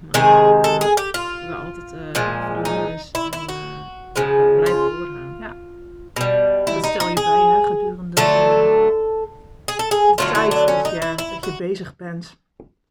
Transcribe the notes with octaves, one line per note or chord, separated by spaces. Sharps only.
C3 D#3 G#3 G#4
A4
G#4
G4
F4
A#2 F3 G#3
D#4
E4
E4
F#4
C#3 F3 G#3
F4
B2 G3
E4
D#4
D#4
G#4
D3 F#3 A3 A4
G#4
A4
G#4
D3 F#3 A3 F4
E4
D4
C#4
D#4
E4
E4
F#4